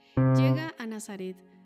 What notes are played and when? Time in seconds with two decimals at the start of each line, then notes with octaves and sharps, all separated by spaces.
0.17 C3